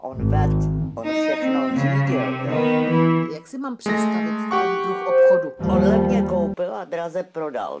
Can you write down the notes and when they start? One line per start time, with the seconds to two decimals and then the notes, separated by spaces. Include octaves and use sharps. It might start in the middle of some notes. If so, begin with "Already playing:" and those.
0.15 G#1
1.05 D#4
1.41 C4
1.74 C#3
2.08 C3
2.48 D#3 B3
2.88 E3
3.86 G#3 A3 A#6
4.51 G4 F#5 C#6
5.07 C5
5.60 D#2 F3 G3